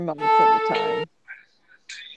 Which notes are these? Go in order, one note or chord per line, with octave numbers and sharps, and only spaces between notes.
A4
A#4